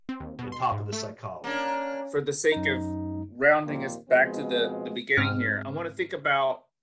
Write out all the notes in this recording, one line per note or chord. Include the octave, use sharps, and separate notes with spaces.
C4
D#2
B2
C6
G#2
A3
A#3 C#4 D4
F#2 D#4
A1 D#2 A#2 F3 A#3 C4
B2 F3 G#3 B3 C4
G#2 C4 F6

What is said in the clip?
and top of the psychology. For the sake of rounding us back to the, the beginning here, I want to think about